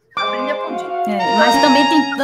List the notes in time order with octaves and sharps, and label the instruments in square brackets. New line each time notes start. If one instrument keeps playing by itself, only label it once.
[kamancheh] G#3 C5 [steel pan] D6
[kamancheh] F#4 F5
[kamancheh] F4 A#4 [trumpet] A#5
[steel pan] C#4 [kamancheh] G#5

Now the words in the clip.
Aprender pudim. É, Então, mas também tem,